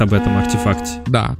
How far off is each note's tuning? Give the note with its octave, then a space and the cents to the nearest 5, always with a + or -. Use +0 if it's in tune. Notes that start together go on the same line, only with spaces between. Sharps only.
B3 -40 G#5 +0